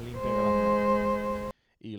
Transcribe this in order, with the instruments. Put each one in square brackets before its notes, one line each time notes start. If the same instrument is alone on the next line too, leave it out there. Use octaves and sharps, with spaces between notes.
[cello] G#3 C5